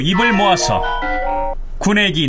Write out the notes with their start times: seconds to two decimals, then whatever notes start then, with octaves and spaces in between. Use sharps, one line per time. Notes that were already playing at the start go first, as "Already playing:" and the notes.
0.12 A#5 C6 C#6 E6 A6 B6
0.30 F4 F5 A6 A#6 D7 F7
0.59 A#4 D#5 E5 F#5 A#5
0.83 F5 G#5 B5 F#6 G7
1.02 D4 C5 F#5 F6 B6
1.22 C#5 G5 A#5